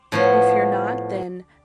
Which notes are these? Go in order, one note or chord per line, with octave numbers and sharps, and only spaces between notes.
A2 F3 B3